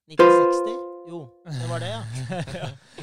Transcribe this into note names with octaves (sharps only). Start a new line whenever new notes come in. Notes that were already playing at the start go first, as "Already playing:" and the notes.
F4 B4 C5